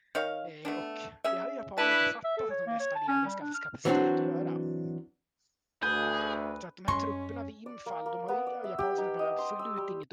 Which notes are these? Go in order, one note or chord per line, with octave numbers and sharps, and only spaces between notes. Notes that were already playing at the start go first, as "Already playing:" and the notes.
D#3 C#5 F5
A3 B3 D4
C#4 G#4 E5
D4 E4 B4 A5
E5
A4
C#5
A#3
C#5
A5
C#4
G3
D4
F6
E3 F#3 B3 C4 D4 F#4
D2 G#4 B4 G6
F#2 G3 G#3 C#4 C6 C#6
D5
A#3
A#3
B3
D5
E5
G4
D#4
D#5
C6
E6
G3